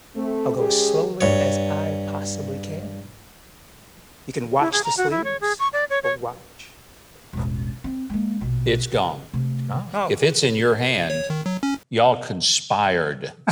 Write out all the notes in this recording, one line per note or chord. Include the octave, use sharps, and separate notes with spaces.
A3 C4
G#3 C#4 G4 G#4
G2 C#5
E4
G#4
A#5
F#4
E4
C#5
G#4
C#6
D5
C#5
C#5
E1 A1
C4
G#3 A#3
A#1 B2
C#3
C3 A3
C#5
D#3
F#3
C#4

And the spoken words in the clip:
I'll go as slowly as I possibly can. You can watch the sleeves, but watch. It's gone. It's gone. Oh. If it's in your hand, y'all conspired.